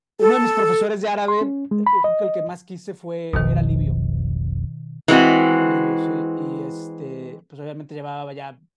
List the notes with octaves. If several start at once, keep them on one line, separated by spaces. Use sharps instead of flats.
A4
C6
C#4
G#3
B5
D#5
F1 B1 F2 B2 D#3
E3 G#3 C4 F#4